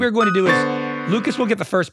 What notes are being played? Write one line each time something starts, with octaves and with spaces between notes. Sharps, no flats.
D#6 F#6
D3 B3 C5 C#6 A6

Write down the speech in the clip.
we're going to do is Lucas will get the first